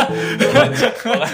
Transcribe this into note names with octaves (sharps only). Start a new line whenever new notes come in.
E3 A4
A3
G#4 C5
C3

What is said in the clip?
乱讲，